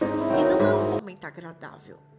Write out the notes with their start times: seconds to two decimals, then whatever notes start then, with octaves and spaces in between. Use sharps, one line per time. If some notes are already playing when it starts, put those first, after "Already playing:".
0.01 G#2 C4 D#4
0.20 C#4 E4
0.30 D#3 F#3 C4
0.40 D#4 F#4
0.59 G#2 E4 G#4